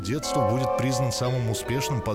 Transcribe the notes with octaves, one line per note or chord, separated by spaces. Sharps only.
C5 C#5 F#5 G#5 C6 C#6
F#4 G4 B4 D#5
A4 D#5 A#5